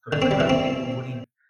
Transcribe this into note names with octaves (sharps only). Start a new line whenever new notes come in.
D3
C4
G3
E3
C4